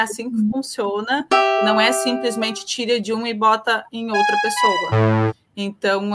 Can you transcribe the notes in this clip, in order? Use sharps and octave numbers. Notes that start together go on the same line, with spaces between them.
G4 E5
G#5
B5
A2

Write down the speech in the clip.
assim que funciona, não é simplesmente tira de um e bota em outra pessoa. Então,